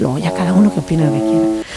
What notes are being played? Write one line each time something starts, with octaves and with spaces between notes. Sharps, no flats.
F#2
A2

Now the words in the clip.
Luego ya cada uno que opine lo que quiera.